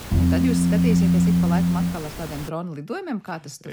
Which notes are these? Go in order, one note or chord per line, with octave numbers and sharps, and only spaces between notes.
F2 F3